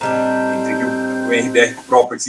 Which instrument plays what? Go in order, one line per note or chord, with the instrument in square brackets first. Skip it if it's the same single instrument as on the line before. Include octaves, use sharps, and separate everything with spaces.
[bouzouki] A2 G3 D4 [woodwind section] C4 [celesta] D#5 A#5 [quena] G6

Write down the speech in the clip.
Entre Rio, o RBR Properties.